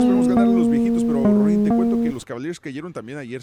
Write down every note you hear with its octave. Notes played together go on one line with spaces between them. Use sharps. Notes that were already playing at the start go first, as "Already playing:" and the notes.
Already playing: B3
A#3
G#3
A#3